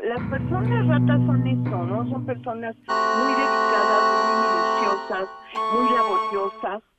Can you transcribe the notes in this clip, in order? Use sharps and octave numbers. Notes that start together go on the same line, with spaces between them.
D#2 G#2 B2 F#3
A#1 B3
A2 B3 D4
A3 C4 F#4 G4 A#5 F#6
A3 C#6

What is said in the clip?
las personas ratas son esto, ¿no? Son personas muy dedicadas, muy minuciosas, muy laboriosas.